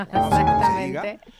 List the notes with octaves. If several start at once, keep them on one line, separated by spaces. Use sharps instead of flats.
F1 G5
D#2 D#3 G#5
F1 G#5
A#5